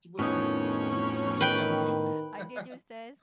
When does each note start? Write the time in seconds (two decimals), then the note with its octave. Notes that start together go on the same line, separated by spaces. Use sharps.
0.19 F2 A2 D#3 B3 C#4 D#4
1.41 D#3 B4 G5